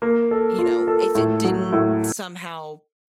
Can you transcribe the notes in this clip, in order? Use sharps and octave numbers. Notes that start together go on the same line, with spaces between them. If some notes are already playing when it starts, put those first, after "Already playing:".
A#3
A4
F4
A4
A2
F#3
A2